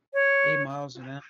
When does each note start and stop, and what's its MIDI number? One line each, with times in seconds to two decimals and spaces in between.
0.14 0.62 73